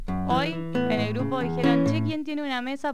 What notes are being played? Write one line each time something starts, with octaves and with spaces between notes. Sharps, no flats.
F#2
E3
E3
A2 B3
A2
C#3
E2
E3 C#4
A2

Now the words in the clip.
hoy en el grupo dijeron, che, ¿quién tiene una mesa?